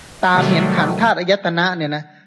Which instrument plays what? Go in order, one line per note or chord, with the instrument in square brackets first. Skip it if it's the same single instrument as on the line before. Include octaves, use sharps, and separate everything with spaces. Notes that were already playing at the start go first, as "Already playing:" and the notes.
[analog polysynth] C3 D#3 F#3 G3 A3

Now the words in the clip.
ตามเห็นขันธาตุอายตนะเนี่ยนะ